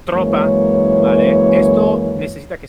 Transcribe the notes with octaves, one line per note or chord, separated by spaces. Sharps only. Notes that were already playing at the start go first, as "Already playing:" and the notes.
F#2 E3 G#3 A#3 C#5